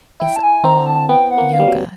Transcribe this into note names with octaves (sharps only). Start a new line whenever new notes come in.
E4 G5
A5
G#5
C4 A#5
A5
B3 G5
F#5
A#3
F5
G3
F#3